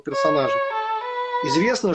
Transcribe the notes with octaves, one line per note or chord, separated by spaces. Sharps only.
C#5
C#5
A4
B4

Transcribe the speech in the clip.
персонажей. Известно,